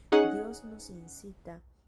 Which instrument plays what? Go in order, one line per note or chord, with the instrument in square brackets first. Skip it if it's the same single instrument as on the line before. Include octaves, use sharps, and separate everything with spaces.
[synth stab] C#4 D#4 G#4 F#5